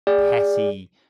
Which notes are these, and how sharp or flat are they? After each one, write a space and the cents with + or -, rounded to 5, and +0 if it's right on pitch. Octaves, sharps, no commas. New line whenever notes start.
G#4 -35 D5 +0